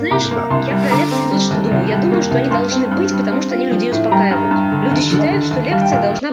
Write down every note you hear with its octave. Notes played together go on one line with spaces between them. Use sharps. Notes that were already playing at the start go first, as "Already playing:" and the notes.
Already playing: A#3
C2 A#5 D6
A#3
C2 A5 C6
G3
D3 A#5 D6
C4
G3
D#2
C2
G3
A#3
C2
G2 A5 C6
C4
G2
G3
C4
F4
F3
A2
G3 G5 A#5
G2
G2
D3
D#2
D3
D3
D#2
G3 F5 A5
G5
A#2 F5 A5